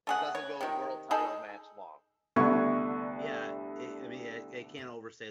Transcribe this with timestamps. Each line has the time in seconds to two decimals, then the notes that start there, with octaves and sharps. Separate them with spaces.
0.07 A3 G#4 F#5
0.35 C#5
0.61 C3 D#3
1.11 D#4 G#4 A4
2.36 C2 D3 A3 B3 C#6 G#6